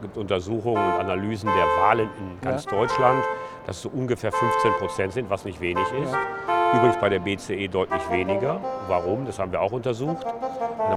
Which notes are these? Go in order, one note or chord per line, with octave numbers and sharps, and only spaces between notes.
F4 A4
A4 C5
G4
A4
A#4
A4 C5
A4 C5
A4 C5
G4 A#4
F4 A4
E4 G4
A#3
G3
A#3
C4
C4
A#3
C4
A#3
A3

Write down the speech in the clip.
gibt Untersuchungen und Analysen der Wahlen in ganz Deutschland, dass so ungefähr 15 Prozent sind, was nicht wenig ist. Übrigens bei der BCE deutlich weniger. Warum? Das haben wir auch untersucht. Oder